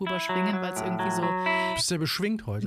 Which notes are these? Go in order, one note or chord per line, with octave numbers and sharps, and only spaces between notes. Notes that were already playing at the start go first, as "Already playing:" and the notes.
E4
F#3
F#3
A2
F#3
F#3
E4